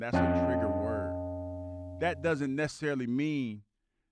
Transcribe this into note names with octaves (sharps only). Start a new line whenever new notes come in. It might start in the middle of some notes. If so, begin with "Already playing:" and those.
F2 C#4 D#5 G5 A5 F#6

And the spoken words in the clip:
that's a trigger word. That doesn't necessarily mean